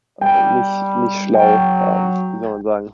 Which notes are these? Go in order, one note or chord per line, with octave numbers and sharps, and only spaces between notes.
G3 G5
F#3 G5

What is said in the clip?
nicht, nicht schlau, ähm, wie soll man sagen.